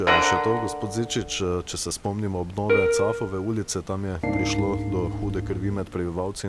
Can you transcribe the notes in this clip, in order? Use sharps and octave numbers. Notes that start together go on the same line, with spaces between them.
D3 A#4 F#5 A#5
A#4
C#2 G#2 A#3 D4 C7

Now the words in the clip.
še to, gospod Zečič, če se spomnimo obnove Cafove ulice, tam je prišlo do hude krvi med prebivalci